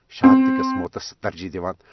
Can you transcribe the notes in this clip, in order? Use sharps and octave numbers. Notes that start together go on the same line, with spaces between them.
C4